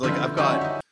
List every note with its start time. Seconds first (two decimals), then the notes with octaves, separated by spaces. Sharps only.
0.03 D3 F3 E4 F4 B4 E5
0.37 F3 C#4 D#4 E4 F#4 G4
0.61 D#5 E5